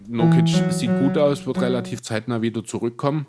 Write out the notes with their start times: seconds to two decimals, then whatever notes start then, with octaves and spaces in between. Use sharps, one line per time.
0.19 E3
0.53 F#3
0.86 F#3
1.55 F#3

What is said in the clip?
Nokic sieht gut aus, wird relativ zeitnah wieder zurückkommen.